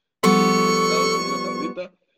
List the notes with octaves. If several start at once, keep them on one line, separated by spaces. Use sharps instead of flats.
F3 G3 B3 A4 C#6